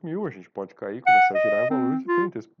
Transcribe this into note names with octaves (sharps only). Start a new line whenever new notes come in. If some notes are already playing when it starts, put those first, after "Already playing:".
F#5
D#5
C4
F4